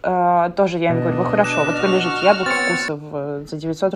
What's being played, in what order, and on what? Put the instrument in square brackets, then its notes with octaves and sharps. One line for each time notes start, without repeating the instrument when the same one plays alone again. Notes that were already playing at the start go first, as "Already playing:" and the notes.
[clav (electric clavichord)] B2 [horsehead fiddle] D4 D#5
[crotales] F#6 E7
[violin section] F#4 F6
[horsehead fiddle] B3 C#5 [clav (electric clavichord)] C4 [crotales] A6 C#7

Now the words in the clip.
Э, тоже я им говорю, вы хорошо, вот вы лежите, яблоко вкуса в, за 900